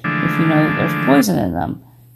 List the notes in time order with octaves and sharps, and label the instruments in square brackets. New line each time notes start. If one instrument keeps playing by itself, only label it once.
[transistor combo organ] D3 E3 F3 G#3 A3 D4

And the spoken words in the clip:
if you know that there's poison in them.